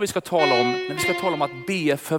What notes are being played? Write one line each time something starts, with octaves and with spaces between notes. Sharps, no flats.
F#4
F4